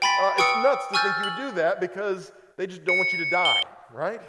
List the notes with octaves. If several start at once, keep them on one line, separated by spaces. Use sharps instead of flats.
G5 G#5 B5 C6 A6 B6
B4 G5 C#6 D#6 E6 C#7
G#5 C#6 E6 F6 G6 A6
F#7
C#7
G7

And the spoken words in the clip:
Uh, it's nuts to think you would do that because they just don't want you to die, right?